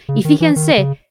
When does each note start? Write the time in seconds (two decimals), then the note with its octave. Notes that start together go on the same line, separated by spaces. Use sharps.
0.09 C#3
0.25 D#3
0.40 E3
0.56 D#3
0.78 C#3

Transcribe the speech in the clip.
Y fíjense,